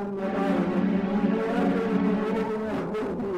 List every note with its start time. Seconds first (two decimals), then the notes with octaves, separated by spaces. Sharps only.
0.15 F#3 G3 A3 C#4